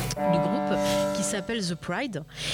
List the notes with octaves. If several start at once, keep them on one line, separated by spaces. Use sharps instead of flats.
D3 G3